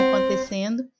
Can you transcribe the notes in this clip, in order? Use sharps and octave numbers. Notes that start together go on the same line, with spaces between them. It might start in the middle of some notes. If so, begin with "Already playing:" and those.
Already playing: C4